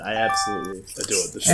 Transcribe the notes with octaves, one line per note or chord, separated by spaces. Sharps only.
G5
A6
D6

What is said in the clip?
I absolutely adored the show.